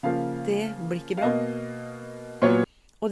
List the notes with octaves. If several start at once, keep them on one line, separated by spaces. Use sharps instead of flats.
C#3 F3 A#3 F5
F5
B2 A#3 D#5
A#2 F#3 B3 C#5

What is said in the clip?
det blir ikke bra. Og